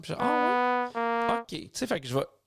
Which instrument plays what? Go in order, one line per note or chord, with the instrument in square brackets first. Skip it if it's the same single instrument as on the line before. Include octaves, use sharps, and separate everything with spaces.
[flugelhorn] B3
A#3